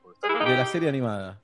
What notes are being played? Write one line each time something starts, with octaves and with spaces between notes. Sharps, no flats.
G#4
E4
A#3
D#4
G4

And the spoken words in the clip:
Porque están los. De la serie animada.